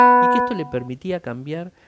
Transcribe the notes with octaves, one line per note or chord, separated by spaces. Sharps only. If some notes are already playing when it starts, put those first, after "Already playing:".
Already playing: B3